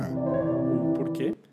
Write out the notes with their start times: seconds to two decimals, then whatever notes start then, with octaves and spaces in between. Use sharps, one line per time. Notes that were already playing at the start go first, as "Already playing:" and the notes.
Already playing: C3
0.10 E3
0.17 D5
0.26 C5
0.29 E3 C#5
0.42 D5
0.48 C3
0.68 E3
0.86 E3
1.06 E3